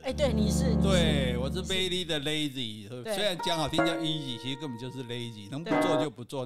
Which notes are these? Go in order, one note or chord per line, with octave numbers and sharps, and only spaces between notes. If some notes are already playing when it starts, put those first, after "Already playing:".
D2 F3
A#4
E4 C#5 F5
B2 D#3 D4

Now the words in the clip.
人。哎，对，你是，对，我是 very 的 lazy。虽然讲好听叫 easy，其实根本就是 lazy，能不做就不做。